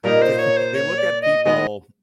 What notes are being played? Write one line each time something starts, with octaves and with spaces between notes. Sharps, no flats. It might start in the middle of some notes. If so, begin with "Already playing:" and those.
A#2 G3 A#3 D#4 A#4
C5
C#5
C5
C#5
D5
D#5
D#3 G#3 B3 D#5